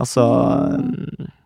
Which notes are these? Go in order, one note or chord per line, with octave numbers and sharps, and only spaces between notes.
C#4
B3